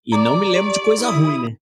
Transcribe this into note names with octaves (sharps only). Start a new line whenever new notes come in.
D5 A#5 D6
G4
E4 D#6